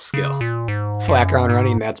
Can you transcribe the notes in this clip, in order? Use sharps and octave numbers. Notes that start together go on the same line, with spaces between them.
C#3
A#2
G#2
F#2
G#2